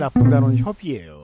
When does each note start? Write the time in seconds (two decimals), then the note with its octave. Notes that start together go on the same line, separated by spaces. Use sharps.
0.16 B3
0.21 A#2
0.25 C4